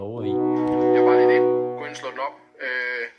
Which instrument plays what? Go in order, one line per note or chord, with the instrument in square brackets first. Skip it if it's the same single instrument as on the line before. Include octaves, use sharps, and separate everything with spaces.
[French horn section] B2 D#4